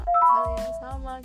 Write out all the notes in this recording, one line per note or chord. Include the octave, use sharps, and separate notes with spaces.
F5
E6
B5
C#6
E5